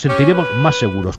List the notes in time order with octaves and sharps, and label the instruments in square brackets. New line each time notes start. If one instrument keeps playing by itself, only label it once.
[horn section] C#4 [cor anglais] G4
[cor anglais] B4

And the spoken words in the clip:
sentiremos más seguros.